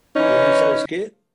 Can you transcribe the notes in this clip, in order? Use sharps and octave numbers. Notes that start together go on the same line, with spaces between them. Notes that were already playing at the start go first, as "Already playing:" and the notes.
E3 C#4 D#4